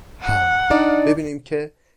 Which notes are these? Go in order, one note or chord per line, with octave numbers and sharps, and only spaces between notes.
F#5
D4 D#4 D5